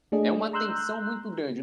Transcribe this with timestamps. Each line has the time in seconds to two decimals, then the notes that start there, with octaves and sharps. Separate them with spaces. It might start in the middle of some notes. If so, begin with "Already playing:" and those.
0.12 A3 D4 G#4 D#5
0.53 A#5 C6 E6 F#6 G6